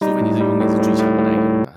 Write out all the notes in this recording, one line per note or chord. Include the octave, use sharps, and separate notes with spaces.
G3 D#4
A2
G3
A2
A2
A2
A2
A2